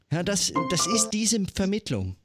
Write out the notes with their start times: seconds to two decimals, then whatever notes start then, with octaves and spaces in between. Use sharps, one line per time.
0.19 F2
0.56 C4 C6
0.79 D6
0.92 A3